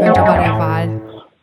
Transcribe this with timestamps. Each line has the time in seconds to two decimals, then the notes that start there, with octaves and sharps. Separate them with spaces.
0.06 A3
0.16 F#2
0.26 F#3
0.35 E2
0.45 A2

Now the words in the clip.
könnte bei der Wahl?